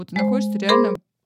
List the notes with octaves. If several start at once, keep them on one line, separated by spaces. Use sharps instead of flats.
G#3 C5
G#4 A#4 C5 B5 C6 D6